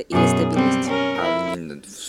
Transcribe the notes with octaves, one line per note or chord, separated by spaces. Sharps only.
F#2 B2 G#4
G3 C4
C#4 A#4
E4